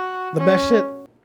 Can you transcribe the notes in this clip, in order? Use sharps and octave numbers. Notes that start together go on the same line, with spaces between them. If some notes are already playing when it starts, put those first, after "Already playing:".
Already playing: F#4
C#4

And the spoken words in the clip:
the best shit.